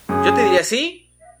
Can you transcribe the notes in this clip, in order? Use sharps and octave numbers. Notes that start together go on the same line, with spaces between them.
F#2 G#4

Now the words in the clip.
yo te diría sí,